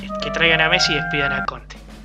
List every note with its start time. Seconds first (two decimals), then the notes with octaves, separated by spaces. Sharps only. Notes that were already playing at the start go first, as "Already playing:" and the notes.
Already playing: G3
0.09 D#5
0.21 D5 E5
0.34 D#3
0.48 D#5 F5
0.69 F#5
0.76 E3 F5 G5
1.19 G3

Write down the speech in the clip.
que traigan a Messi y despidan a Conte.